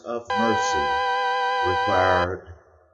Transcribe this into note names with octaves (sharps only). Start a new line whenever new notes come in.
B4 G5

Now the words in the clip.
of mercy required